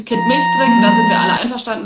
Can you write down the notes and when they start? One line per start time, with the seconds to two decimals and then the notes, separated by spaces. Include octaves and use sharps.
0.13 F3 A#5
0.57 C4
0.66 A#3
0.76 G3
0.86 F3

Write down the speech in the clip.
Kind Milch trinkt, da sind wir alle einverstanden,